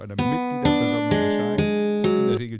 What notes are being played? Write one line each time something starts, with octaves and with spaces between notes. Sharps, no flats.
B3
D4
G#3
G#3
F#3